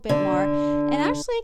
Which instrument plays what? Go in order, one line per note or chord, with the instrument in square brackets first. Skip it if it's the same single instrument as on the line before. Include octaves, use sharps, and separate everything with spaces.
[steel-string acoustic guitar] D3